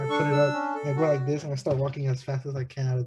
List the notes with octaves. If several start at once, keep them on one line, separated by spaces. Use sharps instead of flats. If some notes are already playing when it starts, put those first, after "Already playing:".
Already playing: A4
D4 C#6
D4 E6
C#4
A4
F#4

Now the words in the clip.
I put it up. I go like this, and I start walking as fast as I can out of